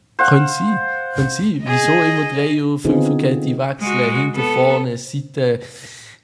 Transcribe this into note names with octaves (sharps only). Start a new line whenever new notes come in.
C5 F5 F#5
G#4 D#5
D3 B3 C4 D#4 F4 G#4
G#3 F#4
B3 A4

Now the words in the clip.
Könnte sein. Können Sie, wieso immer drei oder fünf Kette wechseln, hinten, vorne, Seite?